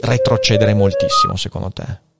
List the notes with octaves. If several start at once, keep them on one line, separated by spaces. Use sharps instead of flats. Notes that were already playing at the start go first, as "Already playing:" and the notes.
C5
D5
B4
C#5
D#6